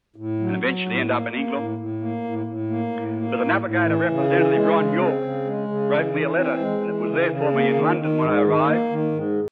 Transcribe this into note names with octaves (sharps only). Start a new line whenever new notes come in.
A2
F#3
F#3
A2
A#3
A#3
A2
A2
A#3
A2
A2
A#3
A2
A#3
A2
A2
E3
C#3
E3
G#3
C#3
C4
C#3
G#3
C#3
E3
E3
C4
G#3
E3
C#3
C#3
A#3
D#3
D#3
G#2
D#3
A#3
D#3
G#2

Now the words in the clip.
and eventually end up in England. But the navigator representative, Ron York, wrote me a letter, and it was there for me in London when I arrived.